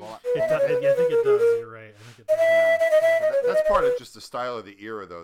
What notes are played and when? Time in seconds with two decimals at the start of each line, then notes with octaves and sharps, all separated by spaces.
0.25 B4
0.38 E5
0.48 D#5
0.58 C#5
0.68 B4
0.82 C#5
0.96 B4
1.11 A#4
1.25 G#4
1.39 A#4
2.29 D#5
2.37 E5
2.80 E5
2.91 D#5
3.02 E5
3.22 D#5
3.32 C#5
3.43 B4
3.53 D#5
3.65 D#5
3.73 C#5
3.81 B4